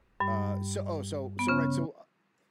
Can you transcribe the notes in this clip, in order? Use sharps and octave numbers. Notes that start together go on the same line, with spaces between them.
G2 G3
B3
C#3 C#4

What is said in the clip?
Uh, so oh so so right so